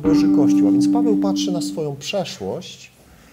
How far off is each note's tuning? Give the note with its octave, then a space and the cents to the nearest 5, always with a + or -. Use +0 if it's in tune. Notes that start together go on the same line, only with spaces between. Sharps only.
G3 -10 D4 +0